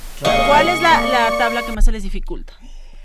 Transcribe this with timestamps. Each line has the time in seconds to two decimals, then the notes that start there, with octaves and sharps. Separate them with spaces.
0.25 C3 G#3 A#3 D#5 F5 C#6
0.90 A#3 D5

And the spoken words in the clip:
Claro, ¿Y ¿Cuál hay- es la, la tabla que más se les dificulta?